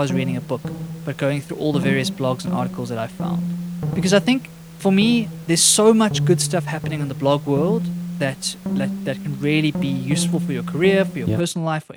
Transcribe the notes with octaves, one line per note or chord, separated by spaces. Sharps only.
F#3
F3
D#3
E3
F3
G3
F#3
G3
F#3
F3
F#3
F#3
F3
D#3
E3
D3
D#3
E3
D3
E3
D#3
F3
G3
F#3
G3
F#3
F3
F#3
F3
F#3
F3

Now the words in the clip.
was reading a book, but going through all the various blogs and articles that I've found. Because I think for me, there's so much good stuff happening in the blog world that that, that can really be useful for your career, for your personal life, for